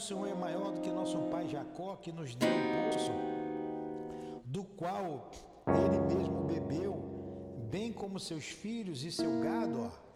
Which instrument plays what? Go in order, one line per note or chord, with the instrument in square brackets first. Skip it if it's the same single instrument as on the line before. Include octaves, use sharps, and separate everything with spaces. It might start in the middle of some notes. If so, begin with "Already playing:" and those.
[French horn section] F3 C4 D#4
[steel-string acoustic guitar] D#2 B3 C4 D#4 F#4 G4
[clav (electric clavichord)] C#2 F#2 C#4
[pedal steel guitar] A#3 [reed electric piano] E4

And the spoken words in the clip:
Senhor é maior do que nosso pai Jacó, que nos deu o poço, do qual ele mesmo bebeu, bem como seus filhos e seu gado, ó,